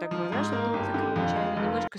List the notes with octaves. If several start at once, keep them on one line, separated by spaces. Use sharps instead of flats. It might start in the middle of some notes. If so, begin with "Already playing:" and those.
Already playing: D#4
F3
G#2 D#4
A#3
G1 G4
D3
F2 F4
G#3
F1 F4